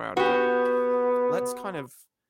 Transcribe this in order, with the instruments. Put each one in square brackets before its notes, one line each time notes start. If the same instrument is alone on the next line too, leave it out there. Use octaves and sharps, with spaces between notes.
[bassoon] B3 [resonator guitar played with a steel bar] F#4 G4